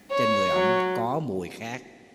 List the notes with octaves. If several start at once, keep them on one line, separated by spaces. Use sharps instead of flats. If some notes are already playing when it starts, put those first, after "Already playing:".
C#5
F#3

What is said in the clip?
trên người ổng có mùi khác,